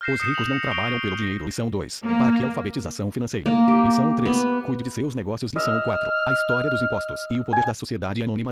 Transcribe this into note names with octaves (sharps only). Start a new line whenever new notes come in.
F6 G6 A#6 C7 E7
D#6 F6 A#6 C#7 E7
A#6 F7 F#7
C#7
C#6 D7 F7 G7
A#3
A#3
G4
B3
D#5 E5 F6
G#5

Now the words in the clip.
Os ricos não trabalham pelo dinheiro. Lição 2. Para que alfabetização financeira? Lição 3. Cuide de seus negócios. Lição 4. A história dos impostos e o poder da sociedade anônima.